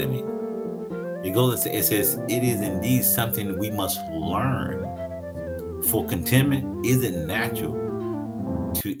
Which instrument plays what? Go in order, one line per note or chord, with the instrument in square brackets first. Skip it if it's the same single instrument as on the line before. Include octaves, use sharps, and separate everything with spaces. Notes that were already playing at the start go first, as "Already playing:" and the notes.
Already playing: [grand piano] G3 A3 [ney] A4
[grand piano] A3
A#3
A#3
G3
F3
[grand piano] G3 [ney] A4
[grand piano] F3 [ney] A#4
[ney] C5
D5
E5
E5
F5
[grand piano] E3 [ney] D5
[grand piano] C3 [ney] C5
[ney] A#4
[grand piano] A#2 [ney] D5
[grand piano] A#2 [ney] E5
[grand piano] G2 [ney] F5
[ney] E5
[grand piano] F2 [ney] D5
[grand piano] G2
[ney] A#4
A#4
C5
D5
F5
F5
E5
[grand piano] G2 [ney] F5
[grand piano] F2
[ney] A#4
F5
E5
E5
D5
[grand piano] E2 [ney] D5
[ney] C5
A4
G4
A#3
A3
C4
A#3
[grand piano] G2 [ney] C4
[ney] D4
D4
F4
G4
C5
A#4
[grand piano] A#2
[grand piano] A2 [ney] A#4
[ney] A4
A4
[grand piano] A2 [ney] G4
[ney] F4
D4
A#3
[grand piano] G2 [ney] C4
[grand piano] F2
E2